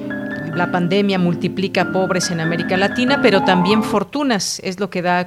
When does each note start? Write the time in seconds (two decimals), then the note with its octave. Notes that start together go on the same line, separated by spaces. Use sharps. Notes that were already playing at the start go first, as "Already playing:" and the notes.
Already playing: C3 G#3 D4
0.10 G#6
0.31 A6
0.53 C3 G#3 D4 F6
1.16 A2 F3 G#3 C4
1.80 E3 G#3 D4 F6
2.01 F6
2.23 G#6
2.43 A2 E3 G#3 C4 A6
2.60 G#6
2.76 A6
2.91 G#6
3.08 D3 A3 C4 F6
3.34 G#5
3.43 A5
3.53 B5
3.61 C6
3.70 D3 A3 C4 D6